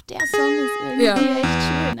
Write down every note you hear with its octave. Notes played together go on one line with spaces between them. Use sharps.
A#6
G#4
C4
E2